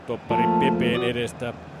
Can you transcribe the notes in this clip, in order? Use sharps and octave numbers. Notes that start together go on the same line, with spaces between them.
F3 A3 A#3 A5
F3 F#4 D5 D#6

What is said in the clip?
toppari Pepeen edestä.